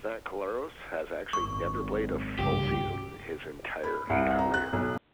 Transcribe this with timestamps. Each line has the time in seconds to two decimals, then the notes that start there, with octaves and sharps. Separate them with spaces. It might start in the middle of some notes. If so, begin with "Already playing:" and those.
1.33 G#1 F#2 C#6
2.39 C2 G2 C#3 G4
3.84 B5
4.10 C2
4.39 A#5
4.54 F#6
4.73 B1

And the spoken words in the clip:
Zach Collaros has actually never played a full season his entire career.